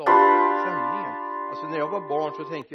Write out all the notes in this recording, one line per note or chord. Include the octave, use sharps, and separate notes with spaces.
D4 F4 G4 B4